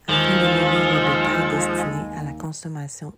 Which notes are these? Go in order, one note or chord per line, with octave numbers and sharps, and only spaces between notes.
D#2 F3 G#3 A4 G#5